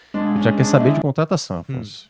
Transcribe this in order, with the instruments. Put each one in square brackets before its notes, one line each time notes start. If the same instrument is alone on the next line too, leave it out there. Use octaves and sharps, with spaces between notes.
[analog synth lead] G#3 [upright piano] D4
[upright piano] C#4
D4
E4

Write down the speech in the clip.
Ele já quer saber de contratação, Afonso.